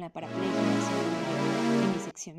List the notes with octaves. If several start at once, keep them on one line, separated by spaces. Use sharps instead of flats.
A#2 G#3 C#4 E4 E5
E5
C#3 G3 A#3 E4 E5